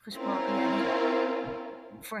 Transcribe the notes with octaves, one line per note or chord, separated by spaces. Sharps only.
C4 C#4 E4 F4 A#4